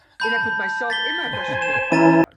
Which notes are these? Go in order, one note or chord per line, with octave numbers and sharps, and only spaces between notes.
A5 B5 G6
A6 B6 G7
C5 G#5
E7
E3 C#4 E4 A#5 A6 D#7